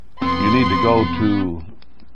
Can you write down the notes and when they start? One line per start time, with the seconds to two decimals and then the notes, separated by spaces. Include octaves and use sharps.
0.22 F1 F2 B3 C4 C6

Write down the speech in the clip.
you need to go to